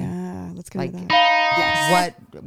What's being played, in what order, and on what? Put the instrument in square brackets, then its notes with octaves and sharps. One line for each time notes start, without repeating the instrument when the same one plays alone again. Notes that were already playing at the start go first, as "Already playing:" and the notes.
[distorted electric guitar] D#4 [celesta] F5 B5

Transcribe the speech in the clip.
Yeah, let's get Like, into that. Yes. What?